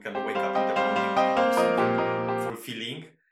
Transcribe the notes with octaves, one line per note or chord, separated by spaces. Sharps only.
C4 G4 C5
G3 C5 F5
C4 D#5 G5
G3 C5 F5
G3 C5 F5
C4 D#5 G5
A#3 C5 F5
F3 A#4 D#5
A#2 G4 C5
A#2 A#4 D#5
A#2
G4 C5